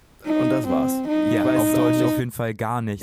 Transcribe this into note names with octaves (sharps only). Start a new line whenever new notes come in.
D#4
C4
D#4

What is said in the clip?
und das war's. Ich ja, auf Deutsch auf jeden Fall gar nichts.